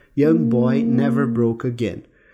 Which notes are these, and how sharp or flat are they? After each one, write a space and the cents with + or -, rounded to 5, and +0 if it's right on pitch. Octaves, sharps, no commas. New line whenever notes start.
A#3 -20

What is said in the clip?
Young Boy Never Broke Again.